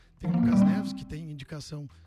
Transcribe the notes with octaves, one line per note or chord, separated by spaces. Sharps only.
F3
A#3
A#2
G3
C4